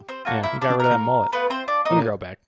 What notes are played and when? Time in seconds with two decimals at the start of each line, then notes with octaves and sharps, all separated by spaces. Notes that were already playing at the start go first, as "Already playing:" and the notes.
Already playing: G4
0.09 C4 C5
0.25 A#3 D4 F4 F#4 F#5
0.43 E4 E5
0.62 D4 D5
0.80 A#4
1.32 A3 B3 F4 B4
1.50 C4 C5
1.68 D4 D5
1.85 D#4 D#5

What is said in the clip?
yeah, Yeah, he got He rid of that can- mullet. He but can it- grow back.